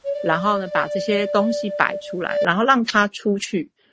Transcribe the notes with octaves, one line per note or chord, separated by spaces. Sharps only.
C#5
D5
D5